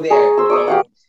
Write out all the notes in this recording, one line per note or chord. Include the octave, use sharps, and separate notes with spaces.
G#4 G#5 A#5 C#6
C5 E6
D5 C#6 D#6
G4 F5 F#5